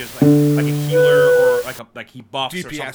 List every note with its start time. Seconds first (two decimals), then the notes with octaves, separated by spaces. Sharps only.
0.21 D3
0.91 B4